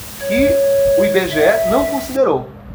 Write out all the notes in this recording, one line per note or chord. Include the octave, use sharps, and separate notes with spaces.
C#5
E5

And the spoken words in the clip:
que o IBGE não considerou.